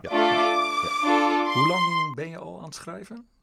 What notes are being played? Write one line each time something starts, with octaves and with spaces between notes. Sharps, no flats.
A3 D4 F4 A4 D6
D4 F4 A4
C6